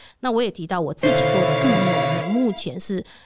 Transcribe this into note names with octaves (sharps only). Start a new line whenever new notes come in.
B2 D3 D#3 E4 A4 C5 C#5 F5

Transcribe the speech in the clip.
那我也提到我自己做的科目里面，目前是。